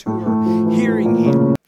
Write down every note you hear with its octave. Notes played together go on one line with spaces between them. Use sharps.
A2 A3
A2 A3
F3
E3
F3
A#2 A#3
C#3 C#4